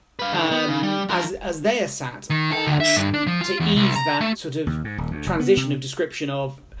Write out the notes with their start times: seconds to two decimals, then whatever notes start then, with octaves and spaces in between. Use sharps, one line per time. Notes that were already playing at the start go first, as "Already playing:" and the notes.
0.19 B4 F5
0.32 D3 D#3
0.51 B3
0.69 C#3
0.83 G3
1.10 F3 A#4
2.30 D#3
2.52 A4
2.67 D2
2.80 E5
2.97 G2
3.14 D4
3.27 F3
3.41 F4
3.60 E2
3.76 C2
3.96 A#5
4.21 A3
4.67 D#2
4.84 G#2
4.98 D#1
5.11 D2
5.27 F#1
5.40 B3
5.57 C3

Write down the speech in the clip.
um, as as they are sat um, to ease that sort of transition of description of